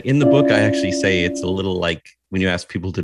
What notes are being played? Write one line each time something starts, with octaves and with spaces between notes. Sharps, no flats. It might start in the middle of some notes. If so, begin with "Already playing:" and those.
C#4 E4 F4 D5